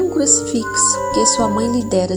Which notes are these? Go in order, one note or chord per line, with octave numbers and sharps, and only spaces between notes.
G#4 A#4
A4 A#4
C6 F#6
C5 C#5 A5 B5